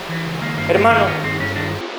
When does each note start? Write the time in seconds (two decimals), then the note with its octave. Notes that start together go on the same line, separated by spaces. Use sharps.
0.09 E3
0.25 C#2
0.41 D#3 A#3
0.58 G2 A#3
0.74 G2 A#3
0.91 D#3 A#3
1.07 D#3 B3
1.23 G2 C4
1.40 G2 C#4
1.56 D#3 D4